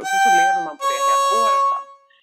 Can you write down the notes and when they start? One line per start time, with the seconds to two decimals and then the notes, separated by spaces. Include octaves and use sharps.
0.04 G5
0.82 C#5 C#6